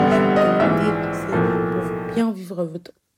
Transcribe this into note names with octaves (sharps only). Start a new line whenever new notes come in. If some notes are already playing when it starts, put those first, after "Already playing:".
Already playing: A1 G2 D3 G3 B3 F#5
E5
D#5
A#1 G#2 E3 E5
B1 A2 F3 A#3